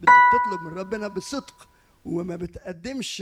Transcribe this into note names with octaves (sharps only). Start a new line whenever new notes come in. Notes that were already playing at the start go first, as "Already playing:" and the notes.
B5 F#6 B6